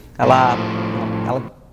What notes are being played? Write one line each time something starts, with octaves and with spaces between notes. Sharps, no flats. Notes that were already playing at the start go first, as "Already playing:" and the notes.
A2 F3